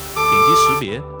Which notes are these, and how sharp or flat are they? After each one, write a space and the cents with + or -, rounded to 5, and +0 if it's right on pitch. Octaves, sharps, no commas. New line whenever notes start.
A4 +0 D6 +20